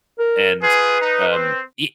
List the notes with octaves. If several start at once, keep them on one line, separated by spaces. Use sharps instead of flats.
A#4
F4 G#4 B4
D#4
C4